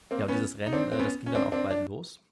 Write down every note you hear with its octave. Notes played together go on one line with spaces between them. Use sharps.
A#3 C4
B3 C#4
D#4
C4 D4
C4
B3 C#4
C#4
C4 D4
C4 D4
D4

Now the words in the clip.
Ja, und dieses Rennen, äh, das ging dann auch bald los.